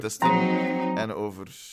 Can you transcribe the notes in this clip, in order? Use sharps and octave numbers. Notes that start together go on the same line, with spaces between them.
F3 F#3 A#3 C4 D#4 G#4 A#5